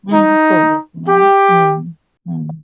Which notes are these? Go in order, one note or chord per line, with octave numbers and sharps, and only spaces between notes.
D#4
G4